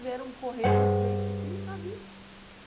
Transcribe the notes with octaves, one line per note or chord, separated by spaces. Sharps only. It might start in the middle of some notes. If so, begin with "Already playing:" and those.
G2 G#4 C5 F#5